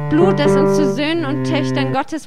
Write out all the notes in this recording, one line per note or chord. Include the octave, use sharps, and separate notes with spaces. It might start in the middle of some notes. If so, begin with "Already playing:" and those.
Already playing: D3
G3
G3
C3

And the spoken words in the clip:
Blut, das uns zu Söhnen und Töchtern Gottes